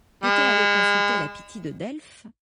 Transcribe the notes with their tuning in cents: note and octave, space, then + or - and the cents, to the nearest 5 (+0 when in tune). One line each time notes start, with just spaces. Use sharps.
G#3 -35